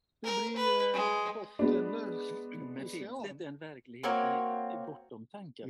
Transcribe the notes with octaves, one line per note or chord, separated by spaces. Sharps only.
A#4
B4
G#3
G#3 B3 D4
A#3 C4 F#4 C#5